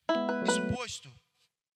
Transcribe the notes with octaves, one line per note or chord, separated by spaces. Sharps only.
E4
G#3 B3
B4
F#3 A3
B4